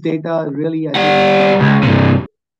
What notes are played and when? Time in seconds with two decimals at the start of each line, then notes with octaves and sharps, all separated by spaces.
0.95 G3 F#5
1.60 C#2
1.83 G2 C3